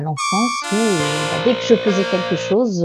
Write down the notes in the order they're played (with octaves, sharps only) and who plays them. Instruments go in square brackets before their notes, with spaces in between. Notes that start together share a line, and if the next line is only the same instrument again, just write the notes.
[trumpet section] C#6 D6
D4 F4
[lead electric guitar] A#4 C5
[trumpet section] A#3